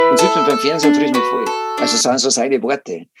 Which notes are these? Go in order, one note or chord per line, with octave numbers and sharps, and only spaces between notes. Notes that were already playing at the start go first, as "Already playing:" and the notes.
Already playing: E4 B4
A4
A4
D4
F#4 B4
A4
D4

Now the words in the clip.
und sitzt mir beim Fernsehen und frisst mich voll. Also sind so seine Worte.